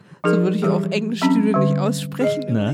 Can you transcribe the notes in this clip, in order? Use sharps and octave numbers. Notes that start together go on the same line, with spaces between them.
F3 D#4 G#4 A#4
E3 G3 G4 G#4
F#3 C4 C#4
D3 G3
G#4 D#5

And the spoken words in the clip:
so würde ich auch Englischstühle nicht aussprechen ne?